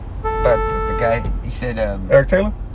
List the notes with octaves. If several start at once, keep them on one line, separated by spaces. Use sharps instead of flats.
A4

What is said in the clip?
But the, the guy, you said, um, Eric Taylor.